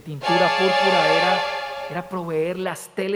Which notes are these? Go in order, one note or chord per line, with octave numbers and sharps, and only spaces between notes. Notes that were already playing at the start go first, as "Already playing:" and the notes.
G#4 C#5 D5 F5 G#5 A5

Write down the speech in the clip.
tintura púrpura era, era proveer las,